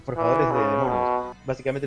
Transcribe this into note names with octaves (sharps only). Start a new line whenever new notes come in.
E3
C#3
B2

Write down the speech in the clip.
forjadores de demonios. Básicamente